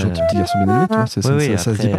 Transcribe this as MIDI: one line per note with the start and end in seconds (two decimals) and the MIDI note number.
0.17 0.31 76
0.34 0.45 65
0.48 0.64 77
0.66 0.85 66
0.89 1.02 57